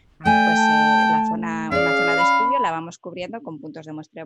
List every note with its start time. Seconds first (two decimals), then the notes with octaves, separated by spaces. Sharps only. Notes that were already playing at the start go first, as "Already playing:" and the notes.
0.25 A3 D5 G5 G#5
0.55 A5
1.72 C#4 G#4 D5 F5
2.18 B5